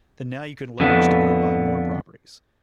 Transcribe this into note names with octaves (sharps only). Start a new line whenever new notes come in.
F2 D3 B3